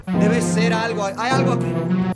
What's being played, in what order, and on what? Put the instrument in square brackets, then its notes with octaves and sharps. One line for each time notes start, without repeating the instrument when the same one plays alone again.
[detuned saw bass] F#3
[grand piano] G#2 D#3 G#3 B3 [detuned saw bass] F3
[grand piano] C3 F3 A#3 [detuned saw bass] F#3
[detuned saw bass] E3
F#3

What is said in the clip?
Debe ser algo. Hay algo aquí.